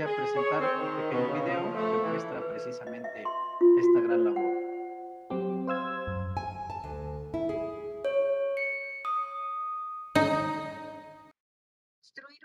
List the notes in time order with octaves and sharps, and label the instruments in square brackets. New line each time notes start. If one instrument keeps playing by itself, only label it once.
[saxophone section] G#4
C#5
C4
D#3
B2
C#3
F3
A3
E3
[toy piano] B4
D#5
E5
C6
F4
F#4
D5
C5
F#5
[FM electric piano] F#3 C4 G4
C5 F5 E6 G#6
F#2
[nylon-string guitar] G#5
A5
D2
E4
G#4
[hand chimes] C#5
C#7
D#6
[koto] D#4